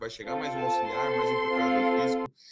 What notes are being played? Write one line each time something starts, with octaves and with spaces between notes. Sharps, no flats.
C4 F4 A4
A5
C4 A4 C6
C4 F4 A4